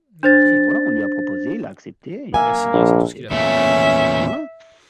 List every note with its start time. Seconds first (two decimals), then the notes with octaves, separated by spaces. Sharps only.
0.23 D4 C5 A6
2.34 A#3 E5 G#5
2.73 A#1
3.31 E2 A#2 A3 C#4 E5